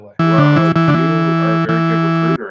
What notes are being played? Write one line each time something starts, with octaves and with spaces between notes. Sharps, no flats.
E3
D3
E3
E3
D3
E3
E3